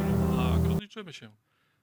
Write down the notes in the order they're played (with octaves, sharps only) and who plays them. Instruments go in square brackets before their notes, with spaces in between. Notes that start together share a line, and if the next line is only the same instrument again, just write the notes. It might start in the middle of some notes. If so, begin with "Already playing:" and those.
Already playing: [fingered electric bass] E2 E3 G3
B2
E2